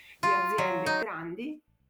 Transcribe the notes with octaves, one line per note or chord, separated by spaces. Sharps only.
F4
F#3
D#4